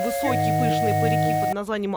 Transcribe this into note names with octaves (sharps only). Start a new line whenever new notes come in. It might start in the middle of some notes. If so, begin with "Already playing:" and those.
Already playing: C#5 F5
G#2 D#3 D#5 F#5
G#2 D#3